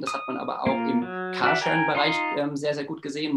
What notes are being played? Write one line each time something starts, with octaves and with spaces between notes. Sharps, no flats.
D#6
A#3 F4
F#3
F#4 D5 E5 F#5
A#4 G5 G#5 A#5
D#4 F4 C6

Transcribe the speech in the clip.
Das hat man aber auch im Carsharing-Bereich ähm, sehr, sehr gut gesehen.